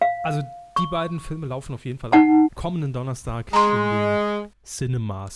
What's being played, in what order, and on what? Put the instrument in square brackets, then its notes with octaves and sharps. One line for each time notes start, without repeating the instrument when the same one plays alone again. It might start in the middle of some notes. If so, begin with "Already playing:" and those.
[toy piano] F5
C#6
D#4 F#5 A5
[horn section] G#3 [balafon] A#5 C6